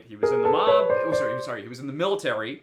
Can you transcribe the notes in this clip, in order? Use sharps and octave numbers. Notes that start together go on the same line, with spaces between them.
G#4 A#4
A4 B4
B4 C#5
C5 D5
C5 D5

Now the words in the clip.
He was in the mob. Oh, sorry, he was- sorry, he was in the military.